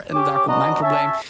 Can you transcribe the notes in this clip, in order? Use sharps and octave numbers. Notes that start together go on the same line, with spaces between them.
C#4 G4 C#5 D6
B3 C#4 D4 F#4 D#5 A#5
C#4 E5 A5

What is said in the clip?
En daar komt mijn probleem.